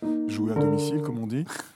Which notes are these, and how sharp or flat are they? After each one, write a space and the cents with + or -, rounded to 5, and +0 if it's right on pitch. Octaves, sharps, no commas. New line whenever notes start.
A#3 +15 D#4 +0
D3 -15 A#4 -35